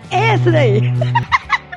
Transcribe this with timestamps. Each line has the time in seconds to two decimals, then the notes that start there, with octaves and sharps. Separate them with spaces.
0.12 B2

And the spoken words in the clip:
Esse daí.